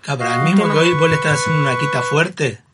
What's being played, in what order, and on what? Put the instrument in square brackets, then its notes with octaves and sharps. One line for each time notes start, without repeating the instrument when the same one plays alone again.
[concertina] F#4 D#5 F5
B4 C#6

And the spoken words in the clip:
Ah, pero al El mismo tema- que hoy vos le estás haciendo una quita fuerte,